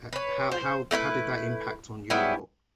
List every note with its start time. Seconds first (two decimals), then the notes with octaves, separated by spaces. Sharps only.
0.13 B4 C#5
0.52 C5
0.91 A3 E4 F4 B4
2.10 F#3 G3 B3 E4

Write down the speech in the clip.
How like, how how did that impact on your